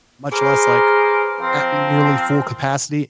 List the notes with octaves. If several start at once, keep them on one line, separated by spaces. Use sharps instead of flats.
G#4 B4 C5 A#5 D6 F6
F3 C4 A#4